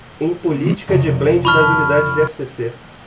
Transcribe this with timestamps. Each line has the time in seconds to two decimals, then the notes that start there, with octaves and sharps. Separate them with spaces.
0.88 F1 C#3 D#5
1.45 D#5 A5 B5 C#6 F6 B6